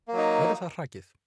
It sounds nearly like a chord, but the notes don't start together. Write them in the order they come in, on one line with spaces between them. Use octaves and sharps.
A#3 F#3 D#4